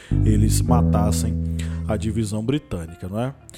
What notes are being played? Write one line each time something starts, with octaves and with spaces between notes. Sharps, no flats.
G1
E2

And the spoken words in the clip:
eles matassem a divisão britânica, não é?